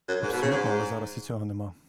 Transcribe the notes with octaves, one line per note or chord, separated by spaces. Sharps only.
F#2
G#2
B2
C#3
G#2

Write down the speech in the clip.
Абсолютно, але зараз і цього нема.